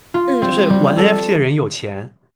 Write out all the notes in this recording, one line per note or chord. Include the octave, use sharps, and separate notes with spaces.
F4
C4
G3
A4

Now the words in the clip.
嗯，就是玩 NFT 的人有钱，